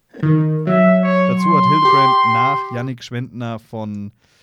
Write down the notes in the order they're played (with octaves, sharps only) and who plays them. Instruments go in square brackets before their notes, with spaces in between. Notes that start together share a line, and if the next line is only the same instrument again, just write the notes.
[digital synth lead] D#3
[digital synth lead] F#3 [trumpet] E5
[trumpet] C#5
C6
[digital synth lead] G4